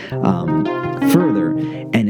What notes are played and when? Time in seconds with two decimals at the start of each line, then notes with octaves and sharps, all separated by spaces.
0.12 C3
0.29 F3
0.47 C3 D#4
0.65 C3 F4
0.83 D#3 F4
1.02 D#3 C#4
1.20 D#3 D#4
1.38 C3
1.56 D#3
1.74 C3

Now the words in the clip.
um, further. And